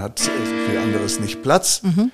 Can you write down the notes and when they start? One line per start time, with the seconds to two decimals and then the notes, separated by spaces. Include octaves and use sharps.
0.18 A#3 D4 E4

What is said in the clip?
hat äh, so viel anderes nicht Platz.